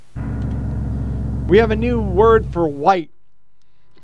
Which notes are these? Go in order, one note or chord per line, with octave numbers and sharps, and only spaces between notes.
C2 A2 C#3